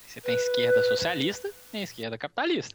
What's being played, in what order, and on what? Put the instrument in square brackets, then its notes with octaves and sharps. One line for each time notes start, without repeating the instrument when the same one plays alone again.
[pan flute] B4